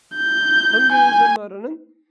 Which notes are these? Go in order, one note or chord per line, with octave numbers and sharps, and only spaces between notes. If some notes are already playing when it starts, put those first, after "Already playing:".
G6
G#5